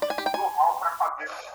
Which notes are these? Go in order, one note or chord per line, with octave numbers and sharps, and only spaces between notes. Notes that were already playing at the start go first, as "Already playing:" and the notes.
D5
G#5
G4
G5
G#5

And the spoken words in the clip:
o know-how para fazer